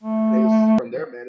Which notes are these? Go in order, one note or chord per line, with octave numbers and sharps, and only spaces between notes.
A3